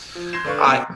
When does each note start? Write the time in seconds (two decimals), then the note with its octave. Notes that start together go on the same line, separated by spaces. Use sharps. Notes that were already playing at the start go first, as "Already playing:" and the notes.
0.15 F3
0.33 C6 G6 G#6 A#6 C7 E7
0.45 D3 D4 B4 F5 C#6
0.67 B2 D7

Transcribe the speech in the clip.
Nei,